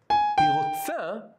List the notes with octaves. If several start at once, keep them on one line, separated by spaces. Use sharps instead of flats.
G#5
G5